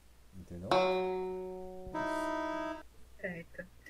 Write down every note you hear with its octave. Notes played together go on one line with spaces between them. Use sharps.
F#3
D#4 E4